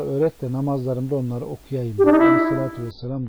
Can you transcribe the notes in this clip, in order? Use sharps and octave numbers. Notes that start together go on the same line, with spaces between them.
G4
D4
D#4
E4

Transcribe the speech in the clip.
öğret de namazlarımda onları okuyayım dedi. Aleyhissalatü vesselam